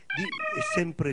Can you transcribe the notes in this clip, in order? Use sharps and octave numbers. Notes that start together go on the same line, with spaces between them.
G5
A5
B5
C#6
D#5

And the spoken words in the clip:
è sempre